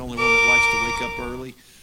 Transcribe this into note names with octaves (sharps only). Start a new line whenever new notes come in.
A#4 D6